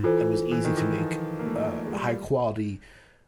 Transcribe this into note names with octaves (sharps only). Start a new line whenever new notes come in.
E3 F4 A4 C5
E3
D#3
E3
F3
A#3
A3
G#3
G3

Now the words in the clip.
and was easy to make uh, high quality,